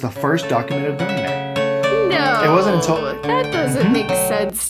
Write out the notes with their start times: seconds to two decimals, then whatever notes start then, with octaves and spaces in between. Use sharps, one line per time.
0.16 C#3
0.42 A3 A4
0.71 F#3 C#5
0.99 C#3 F#5
1.09 E5
1.17 F#5
1.27 C#3 E5
1.56 A3 C#5
1.83 A3 D5
2.12 D3
2.26 F#5
2.40 A3
2.67 D3
2.96 A3
3.23 D3
3.44 G5
3.52 B2 F#5
3.80 A3
3.94 G5
4.09 F#3